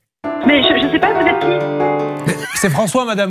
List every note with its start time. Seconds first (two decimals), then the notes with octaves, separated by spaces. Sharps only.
0.24 C4 D4 E4
0.43 A3 D#4 F4
0.63 C#3 E4 F#4
0.82 E3
1.02 D#4 F4 G4
1.15 E4 F#4
1.21 B3
1.28 F4 G4
1.41 D3 F4 G4
1.60 G3
1.79 C4 F#4 G#4
1.99 A3
2.19 B2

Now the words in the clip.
mais je, je sais pas, vous êtes qui C'est François, madame.